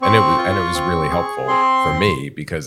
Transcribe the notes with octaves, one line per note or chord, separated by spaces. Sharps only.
C4 C#6
F4
C4
G#4
C4 C6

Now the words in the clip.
and it was and it was really helpful for me because